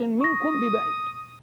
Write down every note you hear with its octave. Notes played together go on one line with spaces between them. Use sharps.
C#6 D#6 A#6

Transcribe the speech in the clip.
منكم ببعيد.